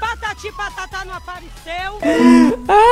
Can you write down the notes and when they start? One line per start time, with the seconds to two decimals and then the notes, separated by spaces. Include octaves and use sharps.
2.02 E5
2.08 B4
2.14 A#4
2.19 B3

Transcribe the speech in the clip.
patati patatá não apareceu.